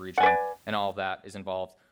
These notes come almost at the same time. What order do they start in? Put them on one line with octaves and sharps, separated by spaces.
F#5 G#5 B4 D5